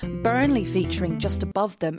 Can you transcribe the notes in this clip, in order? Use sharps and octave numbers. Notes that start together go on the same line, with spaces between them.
C2 F3
B2
C2 E3
B2
E2 E3
G3
D3
A3
E2 G3